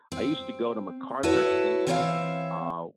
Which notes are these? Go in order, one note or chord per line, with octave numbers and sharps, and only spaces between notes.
C4
E4 F#4 A4 B4 C#5
E3 C4 C#5 D5 E5 F5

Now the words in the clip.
I used to go to MacArthur Stadium uh,